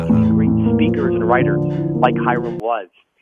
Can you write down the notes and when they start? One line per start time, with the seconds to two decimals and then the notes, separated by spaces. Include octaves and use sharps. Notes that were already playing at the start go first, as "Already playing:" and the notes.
Already playing: E2
0.10 A2
0.29 E3
0.47 A2
0.66 A#3
0.84 F3
1.02 F3
1.21 F3
1.39 D3
1.58 F3
1.77 E4
1.95 A#3
2.14 F3
2.32 F3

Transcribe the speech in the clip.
They can be uh-huh. great speakers and writers like Hyrum was.